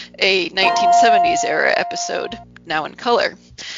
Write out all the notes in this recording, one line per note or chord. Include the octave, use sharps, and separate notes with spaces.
F5 A#5 C6